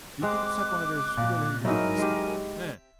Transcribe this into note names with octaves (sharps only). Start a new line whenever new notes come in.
G#3 C4 D6 F#6
A#2
G#2 F#3 D#4 E4 A#4 G#5
G#3 G4